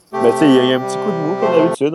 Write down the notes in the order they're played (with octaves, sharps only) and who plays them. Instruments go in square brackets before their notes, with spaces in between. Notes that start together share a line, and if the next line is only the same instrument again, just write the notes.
[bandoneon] C3 A3 G4
C3 G3
C3 F3 A3 C5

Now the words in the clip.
Mais tu sais, il y, a- il y a un petit coup de mou, comme d'habitude.